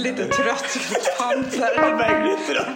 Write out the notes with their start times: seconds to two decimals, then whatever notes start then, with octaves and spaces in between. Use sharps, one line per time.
0.31 C#5
1.78 D#4
2.08 D#4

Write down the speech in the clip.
Lite trött panter. Ja, verkligen trött.